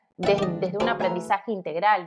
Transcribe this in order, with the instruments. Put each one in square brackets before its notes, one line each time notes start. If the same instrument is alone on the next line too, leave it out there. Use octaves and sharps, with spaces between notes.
[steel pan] D3 F3 A#3 [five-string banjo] D4 D5 G5 [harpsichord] E5 F#5
[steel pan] D#3 F#3 G#3 [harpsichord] G4 D#5
[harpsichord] C4 D4 [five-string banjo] F4 B4 G#5 [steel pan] F#4 G#4
[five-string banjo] E3 G#5 A#5 [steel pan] A3 B4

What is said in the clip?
desde, un aprendizaje integral.